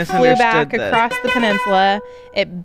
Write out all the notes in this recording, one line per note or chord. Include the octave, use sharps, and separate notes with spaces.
F#4
A#4
B4
B4
A#4
B4